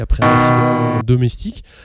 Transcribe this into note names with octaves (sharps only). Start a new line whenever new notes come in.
B2 D#3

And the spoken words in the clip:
après un accident domestique.